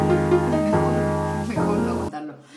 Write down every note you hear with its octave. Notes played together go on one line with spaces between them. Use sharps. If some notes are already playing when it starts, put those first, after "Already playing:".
Already playing: F2 D#3 G#3
F4
F4
D#4
F2 D#3 G#3
F1 F2 F3 G#3 D#4
A#3